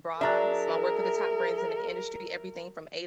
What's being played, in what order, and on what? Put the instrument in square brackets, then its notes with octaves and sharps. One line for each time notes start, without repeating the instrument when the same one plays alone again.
[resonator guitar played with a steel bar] F#3 D4 [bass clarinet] G#4 [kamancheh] A#4 [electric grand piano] E5 A#5 A6